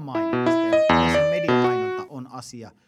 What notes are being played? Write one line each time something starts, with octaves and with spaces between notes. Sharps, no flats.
E4
B2
E4
D#5
E2
D5
B2
F#4